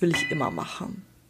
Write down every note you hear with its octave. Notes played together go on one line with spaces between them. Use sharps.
B6 D#7 F#7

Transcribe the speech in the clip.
will ich immer machen.